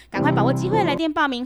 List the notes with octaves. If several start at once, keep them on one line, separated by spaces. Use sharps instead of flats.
C2 C3 E3 G3 C4
D2 D3 F3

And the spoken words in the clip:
赶快把握机会，来电报名。